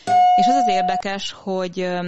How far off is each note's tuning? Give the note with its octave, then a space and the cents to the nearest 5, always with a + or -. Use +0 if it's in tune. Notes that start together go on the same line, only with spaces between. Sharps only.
F#5 -35